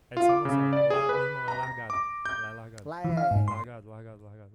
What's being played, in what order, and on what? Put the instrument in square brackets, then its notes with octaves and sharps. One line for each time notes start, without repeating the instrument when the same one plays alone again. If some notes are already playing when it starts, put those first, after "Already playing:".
[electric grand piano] F4
D6
C#3
D5
G#4
B4
A#5
A#6
D6
G6
[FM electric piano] E3
F5
G#2
C6